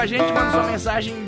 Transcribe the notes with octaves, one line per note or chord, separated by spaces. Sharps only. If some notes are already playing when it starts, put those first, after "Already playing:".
E3
D4
E3